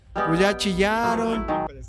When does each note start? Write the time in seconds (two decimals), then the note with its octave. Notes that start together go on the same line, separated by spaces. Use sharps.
0.16 G3 G#3 B3 G4
0.44 G5
1.03 F3 F#3 A3
1.33 E4
1.48 D#3 F#3 G#3